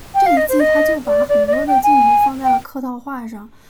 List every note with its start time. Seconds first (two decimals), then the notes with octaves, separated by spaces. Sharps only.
0.14 G5
0.26 F5
0.37 D#5
0.49 C5
0.60 D#5
1.06 D5
1.29 D5
1.47 D5
1.53 D#5
1.67 G5
1.83 G#5
2.44 G5